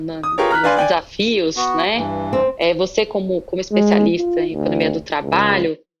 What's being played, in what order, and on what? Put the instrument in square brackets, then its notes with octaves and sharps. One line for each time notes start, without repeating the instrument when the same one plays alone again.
[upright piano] D#6
F4 G4 G#4 A#4 B4 C#5
A#5 F6 F#6 B6
D4 B4 D5 F5 G#5 C6
D5 G5 G#5
[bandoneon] B3 F#4
G2 E3
[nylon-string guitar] C4
[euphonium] G#3
F4
D2
C#2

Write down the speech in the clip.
na, nos desafios, né, é, você como, como especialista em economia do trabalho,